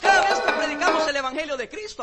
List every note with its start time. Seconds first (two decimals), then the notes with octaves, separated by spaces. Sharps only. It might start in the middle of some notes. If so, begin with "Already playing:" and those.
0.05 G#3 G5
0.30 B4 E5
0.48 D4 D5
0.87 D#4 G#4 D5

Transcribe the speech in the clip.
cada vez que predicamos el Evangelio de Cristo.